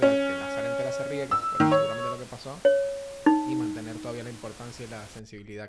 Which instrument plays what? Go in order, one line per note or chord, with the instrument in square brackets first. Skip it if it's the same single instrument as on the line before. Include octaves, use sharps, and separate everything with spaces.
[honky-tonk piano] C#4
E6
D#3
C#5
[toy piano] C#5
D#4